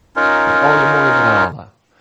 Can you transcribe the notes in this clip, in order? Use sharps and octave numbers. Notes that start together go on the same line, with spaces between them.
C#4 D#4 F4 A#4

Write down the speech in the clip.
Met al je mooie verhalen.